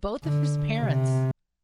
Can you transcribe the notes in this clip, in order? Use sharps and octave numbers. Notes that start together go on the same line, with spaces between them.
D3
C3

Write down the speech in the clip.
both of his parents